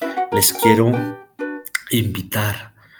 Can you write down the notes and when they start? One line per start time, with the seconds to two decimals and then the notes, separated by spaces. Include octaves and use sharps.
0.01 C#4 E4 F#4 B4 E5
0.10 G5
0.17 F#4 F#5
0.32 A#4 A#5
0.48 C#4 F#4
0.55 G5
0.62 A#4 A#5
0.92 D4 F#4 G4 B4 G5
1.39 D4 F#4 B4